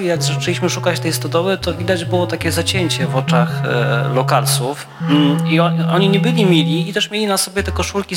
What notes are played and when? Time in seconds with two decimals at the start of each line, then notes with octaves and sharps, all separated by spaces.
0.16 C#3
0.47 B2
1.62 E2
1.70 F#2
1.76 A2
2.05 B2
2.09 A2
2.41 F#2
2.74 B2
3.00 E3
3.05 C#3
3.28 E3
3.49 C#3
3.71 C#3
5.00 E3
7.59 E2